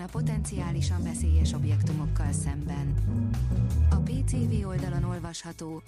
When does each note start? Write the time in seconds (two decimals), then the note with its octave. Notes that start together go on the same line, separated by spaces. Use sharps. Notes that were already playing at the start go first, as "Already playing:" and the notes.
0.15 D#3 A#3
0.36 C#2
0.57 C#3 F#3 C#4
0.78 F2
0.98 F3 A#3 C#4
1.20 D#2
1.41 C#3 F3 A#3
1.62 G#2
1.83 D#3 F#3
2.03 G#1
2.24 F#2 D#3
2.46 C#2
2.66 C#3 F3
2.87 G#1
3.07 G#2 F3 A#3
3.29 B1
3.50 A#2 F#3 B3
3.70 D#2
3.92 D#3 F#3 A#3
4.12 G#1
4.32 G#2 D#3 A#3
4.55 C#2
4.75 C#3 G#3 C#4
4.96 A#1